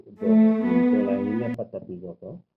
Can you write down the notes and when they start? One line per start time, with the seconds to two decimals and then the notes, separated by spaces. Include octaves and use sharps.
0.22 A3
0.65 B3
1.08 B3